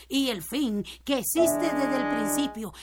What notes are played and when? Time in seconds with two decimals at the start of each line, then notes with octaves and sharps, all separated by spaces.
1.37 E3 G#3 D4 E5